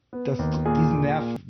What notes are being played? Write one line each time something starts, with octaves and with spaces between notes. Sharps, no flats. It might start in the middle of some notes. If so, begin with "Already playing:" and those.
B3
D#2
A#2 G#4
A#2
A#2